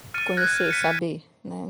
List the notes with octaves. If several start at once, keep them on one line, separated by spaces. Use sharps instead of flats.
F6 A6 C#7 D#7
F6 F#6 G#6 A#6
B6 C#7 D#7